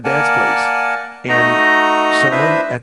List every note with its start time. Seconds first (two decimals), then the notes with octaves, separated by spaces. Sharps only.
0.05 A#3 A#4 D5 F#5 G#5 A5
1.29 A3 D#4 F#4 D#5 A#5
2.31 D4 E4 B4 C5 E5